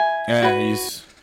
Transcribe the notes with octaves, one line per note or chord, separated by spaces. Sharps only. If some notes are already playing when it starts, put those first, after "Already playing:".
Already playing: E4 G#5
F#4 B4